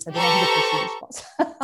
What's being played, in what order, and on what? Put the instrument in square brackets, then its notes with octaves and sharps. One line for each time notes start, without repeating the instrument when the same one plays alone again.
[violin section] G4 A4 B4 C5 A#5 C#6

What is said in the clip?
Ça donne envie de posséder, je pense.